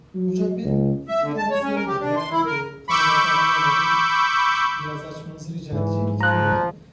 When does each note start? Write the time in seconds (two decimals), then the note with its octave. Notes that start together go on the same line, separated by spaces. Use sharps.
0.14 F#3
0.64 C#2
1.08 E5
1.23 D3
1.38 A5
1.50 C#5
1.63 C#4
1.75 A#4
1.87 G4
2.00 D4
2.17 C6
2.31 E4
2.46 A#4
2.88 B5 C#6 D6 E6 G6
5.72 G#2 E3
6.21 F3 A#5 F#6